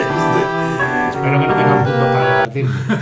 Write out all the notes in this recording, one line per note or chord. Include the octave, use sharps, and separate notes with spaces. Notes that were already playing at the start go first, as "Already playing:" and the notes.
Already playing: E4 G4
E3 B3 D4
E3
B3 D4 F#4 C#5
C#3 F#4 A#4
G3 A#3 D4
A#3 G4 B4
E4 A#4 C#5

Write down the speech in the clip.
Espero que no tengan puntos para repartir.